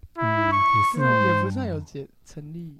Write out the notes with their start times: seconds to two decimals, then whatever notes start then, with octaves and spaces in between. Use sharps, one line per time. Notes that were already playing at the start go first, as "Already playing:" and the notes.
0.18 E4
0.52 C#6
1.00 C5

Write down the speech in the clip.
嗯，也是哦，也不算有解成立。